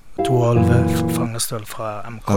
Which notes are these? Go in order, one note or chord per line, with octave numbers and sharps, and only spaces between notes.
E4 G4 F5
F#2 A#2 E3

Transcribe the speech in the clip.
To Olve Fagnastøl fra MK.